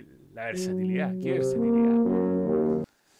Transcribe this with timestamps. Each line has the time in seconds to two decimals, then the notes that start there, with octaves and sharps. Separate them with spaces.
0.53 F#3
1.23 C3
1.56 A#3
2.05 F#2
2.45 D#2